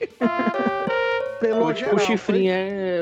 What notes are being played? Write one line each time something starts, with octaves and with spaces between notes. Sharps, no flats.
F4 E5
G4 C#5
A#4 C5
C#5
E5
G#4